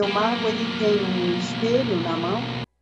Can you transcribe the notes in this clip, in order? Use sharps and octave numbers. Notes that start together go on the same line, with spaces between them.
B1 A#3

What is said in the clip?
o mago ele tem um espelho na mão